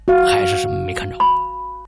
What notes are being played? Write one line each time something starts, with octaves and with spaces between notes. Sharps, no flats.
F#4 F5
B5